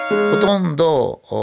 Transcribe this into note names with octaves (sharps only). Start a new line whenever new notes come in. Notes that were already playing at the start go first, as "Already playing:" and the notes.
Already playing: D#4 C#5 F5
G#3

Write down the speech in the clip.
ほとんど